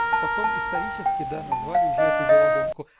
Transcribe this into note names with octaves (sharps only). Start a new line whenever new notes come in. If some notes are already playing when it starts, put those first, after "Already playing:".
Already playing: A#4 A#5
A5
A5
G5
G5
A5
F5
D4 D#5
D#4 D#5